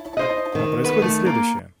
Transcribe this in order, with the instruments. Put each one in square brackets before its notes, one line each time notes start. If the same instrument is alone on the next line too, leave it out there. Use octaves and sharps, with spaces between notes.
[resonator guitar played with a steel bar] C5 D#5
[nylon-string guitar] D#3
[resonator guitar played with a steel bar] B3 B4
A3
A#3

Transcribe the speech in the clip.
А происходит следующее.